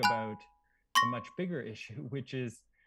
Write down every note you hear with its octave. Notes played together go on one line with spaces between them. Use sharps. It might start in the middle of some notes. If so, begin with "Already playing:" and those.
G#5 B5 F#6
C6 C#6 A#6